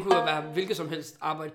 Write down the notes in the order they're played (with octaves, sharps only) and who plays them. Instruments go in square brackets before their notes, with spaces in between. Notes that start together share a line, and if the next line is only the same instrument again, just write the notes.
[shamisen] A#3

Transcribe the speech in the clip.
kunne jo være hvilket som helst arbejde,